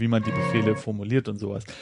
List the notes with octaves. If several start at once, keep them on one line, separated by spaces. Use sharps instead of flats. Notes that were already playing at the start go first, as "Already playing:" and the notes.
C#3 F3 A#3 C#5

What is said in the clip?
Wie man die Befehle formuliert und sowas.